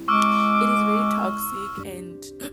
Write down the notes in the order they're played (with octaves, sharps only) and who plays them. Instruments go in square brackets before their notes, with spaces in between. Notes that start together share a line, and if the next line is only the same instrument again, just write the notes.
[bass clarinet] G#3 [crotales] C#6 E6 F6 [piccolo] D6